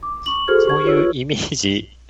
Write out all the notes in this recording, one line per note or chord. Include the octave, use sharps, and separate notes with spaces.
D6
C#6 F#7
F#4 G#4 A4 C5 F6 G#6
G4 C#6 G#6
F4 B4 C#5 E6